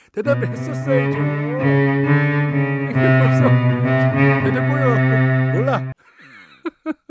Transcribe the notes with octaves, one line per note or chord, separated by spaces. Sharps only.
B2
C3
C#3
D3
C#3
D3
C#3
C3
B2
C3
C#3
C3